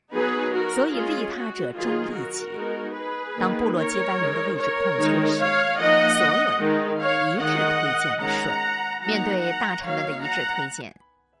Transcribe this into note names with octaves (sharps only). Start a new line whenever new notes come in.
F#3 B3 D#4 G#4 B4
F#4 A#4
G#3 C#4 F4 G#4
F#4
D#3 F#3 B3 D#4 F4 G#4
F#4 A#4
G#3 B3 D#4
G#4 B4
D#3 A#3 D#4
A#4 C#5
G#3 D#4
A#4 C#5
D#3 G#3 D#4
C#5 F5
F3 A#3 D#4 D#5 F#5
D#3 G#3 D#4
C#5 F5
D#3 G#3 D#4 D#5 F#5
D#3 G#3 C#4 F#5 A#5
F#3 A#3 D#4 F#5 A#5
F#5 A#5
F#3 A#3 D#4 C#5 F5
F#5 A#5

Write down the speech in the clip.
所以，利他者终利己。当部落接班人的位置空缺时，所有人一致推荐了舜。面对大臣们的一致推荐。”